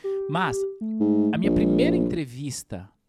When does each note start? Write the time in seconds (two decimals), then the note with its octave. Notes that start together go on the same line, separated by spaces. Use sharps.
0.04 G4
0.81 A3
1.01 G#2
1.44 A#1 F3